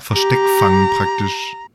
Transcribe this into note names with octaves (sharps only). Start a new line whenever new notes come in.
G4 A#5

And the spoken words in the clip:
Versteck fangen praktisch.